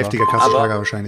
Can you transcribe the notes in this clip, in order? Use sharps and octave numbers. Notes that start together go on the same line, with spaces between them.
C6
A5
C6
A4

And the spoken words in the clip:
heftiger Kassenschlager wahrscheinlich.